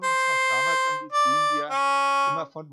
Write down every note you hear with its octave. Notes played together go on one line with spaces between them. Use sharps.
C5
D5
C#4